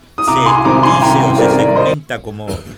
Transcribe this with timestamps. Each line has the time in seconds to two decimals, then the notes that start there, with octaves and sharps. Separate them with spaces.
0.18 D#6
0.27 C2 A#5 D6
0.46 G#5 C6
0.65 C3 D#3 G3 C4 A#5 D6
0.83 G#5 C6
1.02 C2 G5 A#5
1.38 C3 D#3 G3 C4 A#4 D5
1.76 C5 D#5